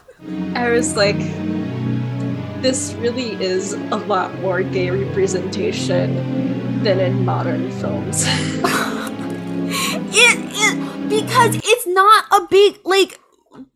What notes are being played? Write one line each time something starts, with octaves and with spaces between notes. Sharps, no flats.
F2 C#3 F#3 D#4
G2 D#3 F#3 A3
D#4
B2 F#3 A3 C#4
G2 E3 G#3 D4
A2 F#3 A3 E4
D4
A2 F3 G#3 C#4
C#4
F2 C3 F3 C#4
B3
G2 D#3 F#3 A3
C3 F3 A3 C4
D4
E2 B2 F#3 A3 C#4
C4
B2 G3
B3
G2 D#3 G3 B3
C4
G#2 E3 A3 C4
C#4
A2 F3 G#3 C#4
C#4
G#2 E3 G3 B3
G#2 E3 G3 C#4
C#4
E2 B2 F#3 A3 D#4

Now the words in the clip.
I was like, this really is a lot more gay representation than in modern films. it it because it's not a big like